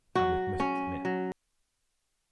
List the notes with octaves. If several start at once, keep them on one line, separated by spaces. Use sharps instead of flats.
F#3 F#4
C#4
F#3